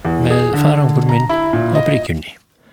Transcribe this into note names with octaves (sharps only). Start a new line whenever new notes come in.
E2
G#4
D3
A#5
E4
A#2
D#5